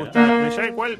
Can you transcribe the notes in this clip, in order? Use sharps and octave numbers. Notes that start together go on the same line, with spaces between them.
A#3